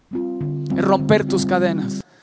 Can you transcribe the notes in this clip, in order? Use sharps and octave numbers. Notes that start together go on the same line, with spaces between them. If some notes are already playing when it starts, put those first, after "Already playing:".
G3 C4 F4
D3
G3 C4 F4
D3
G3 C4 F4
G3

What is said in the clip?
Es romper tus cadenas,